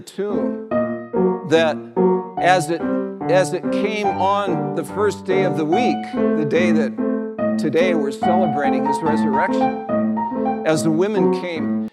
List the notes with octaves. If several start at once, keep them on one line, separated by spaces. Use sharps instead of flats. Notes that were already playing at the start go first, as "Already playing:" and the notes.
A3 C4
A#2 D#5
F#3 A#3
A#2
F#3 A#3
D3 F#5
G3 C4
D3
G3 C4
G2 G5
D3 G3 A#3
G2
D3 G3 A#3
A2 F#5
A3 C4
A2
A3 C4
A2 D#5
A3 C4
A2 F#5
F#5
A3 C4 G5
A#5
A2 A5
A#5
A3 C4
G5
A2 D#5
A#5
A3 C4
G5
A2 D#5
F#3 C4
A2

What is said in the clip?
tomb, that as it, as it came on the first day of the week, the day that today we're celebrating his resurrection, as the women came,